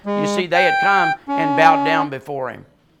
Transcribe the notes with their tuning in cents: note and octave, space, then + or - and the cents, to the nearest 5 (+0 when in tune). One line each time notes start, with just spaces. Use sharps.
G#3 -35
G5 +5
C#4 +30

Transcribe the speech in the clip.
You see, they had come and bowed down before him.